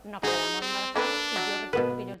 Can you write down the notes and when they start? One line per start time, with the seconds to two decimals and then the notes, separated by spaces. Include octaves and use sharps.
0.23 D#4 F#4 G#4 C5
0.62 C4
0.96 A#3 D4 A4 B4
1.36 F#3
1.73 B2 B3 B4